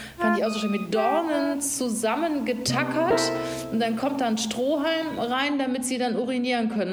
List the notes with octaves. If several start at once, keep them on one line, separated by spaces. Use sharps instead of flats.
F4
D#6
G4
E4
C3 B3 D#5
E4 A4 A#4 C5 E5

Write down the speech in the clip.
fand ich auch so schön, mit Dornen zusammengetackert und dann kommt da ein Strohhalm rein, damit sie dann urinieren können.